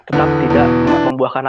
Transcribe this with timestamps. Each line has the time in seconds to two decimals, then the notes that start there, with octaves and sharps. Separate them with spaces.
0.13 E2 D3 B3
0.50 E2 B2
0.87 E3 D4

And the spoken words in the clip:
tetap tidak membuahkan